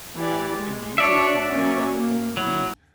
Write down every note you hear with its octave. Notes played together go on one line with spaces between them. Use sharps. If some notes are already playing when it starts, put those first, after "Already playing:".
E3 G4 D5
G#3
D4 F#4 C#5 D5 E5
F#3 A#3 C#4
A#3
F#3 E4